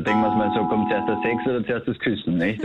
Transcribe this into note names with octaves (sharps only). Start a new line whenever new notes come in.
B3 E4 F#4 F#5 G#5 B5